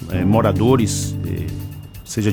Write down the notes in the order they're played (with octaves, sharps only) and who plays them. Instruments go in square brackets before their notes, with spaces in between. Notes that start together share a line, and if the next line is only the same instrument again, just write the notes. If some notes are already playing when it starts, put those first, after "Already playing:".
[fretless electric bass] G1 D3 C4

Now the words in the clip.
é, moradores, seja